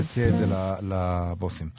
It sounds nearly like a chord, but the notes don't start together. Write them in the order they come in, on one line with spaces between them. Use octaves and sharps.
G2 F3 A#3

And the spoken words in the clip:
אציע את זה לבוסים.